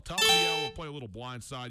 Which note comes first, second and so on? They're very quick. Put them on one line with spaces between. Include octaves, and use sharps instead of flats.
A5 A4 C#6 G5